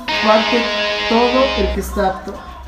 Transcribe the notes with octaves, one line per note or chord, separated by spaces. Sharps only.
G#3 D#4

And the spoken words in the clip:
parte todo el que está apto.